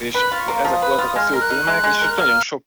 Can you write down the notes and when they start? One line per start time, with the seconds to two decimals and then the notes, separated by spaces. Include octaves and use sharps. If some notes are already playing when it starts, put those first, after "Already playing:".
0.14 B4 B5
0.32 F4
0.39 C#6
0.48 A#3
0.65 F3 D#6
0.82 B4
0.98 F4
1.16 G#3 F6
1.33 A#4
1.41 F#6
1.50 D#4
1.67 G#3
1.84 G#3
2.01 A#4
2.18 A#3 F6